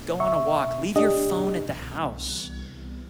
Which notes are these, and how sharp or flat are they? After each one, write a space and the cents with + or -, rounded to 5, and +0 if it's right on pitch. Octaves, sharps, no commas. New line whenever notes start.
E5 +0 C#6 +0
D4 +0 G4 +25 D#5 +0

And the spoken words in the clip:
Go on a walk. Leave your phone at the house.